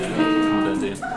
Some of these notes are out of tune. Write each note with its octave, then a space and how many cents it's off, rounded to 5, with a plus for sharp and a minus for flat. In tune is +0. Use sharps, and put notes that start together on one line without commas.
D#4 +15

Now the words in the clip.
Mutta en tiedä.